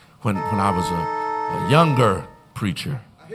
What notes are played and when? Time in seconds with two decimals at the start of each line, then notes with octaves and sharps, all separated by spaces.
0.34 D#4 A4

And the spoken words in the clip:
when when I was a, a younger preacher,